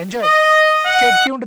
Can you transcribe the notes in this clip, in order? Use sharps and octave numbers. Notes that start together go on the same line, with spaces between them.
D#5
F#5